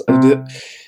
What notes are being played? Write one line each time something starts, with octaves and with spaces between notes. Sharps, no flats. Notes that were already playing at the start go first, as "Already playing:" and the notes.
C3